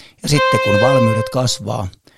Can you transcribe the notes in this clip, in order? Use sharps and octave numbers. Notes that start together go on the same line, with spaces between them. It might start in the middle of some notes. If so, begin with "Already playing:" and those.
C5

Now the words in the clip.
Ja sitten kun valmiudet kasvaa